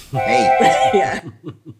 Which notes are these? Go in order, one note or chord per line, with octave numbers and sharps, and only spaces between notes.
C5 E5 F#5 G5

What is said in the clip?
Eight. yeah.